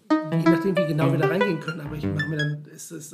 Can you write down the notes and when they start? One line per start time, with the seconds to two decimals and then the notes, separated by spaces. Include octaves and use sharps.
0.10 D#4
0.32 E3
0.46 E4
0.77 D5
1.01 C#3
1.23 G4
1.41 B4
1.68 F6
1.86 B1
2.03 G2
2.19 A6
2.39 G#6